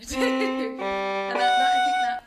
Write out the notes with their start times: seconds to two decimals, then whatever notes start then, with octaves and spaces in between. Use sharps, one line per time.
0.13 C4
0.80 G3
1.36 F#5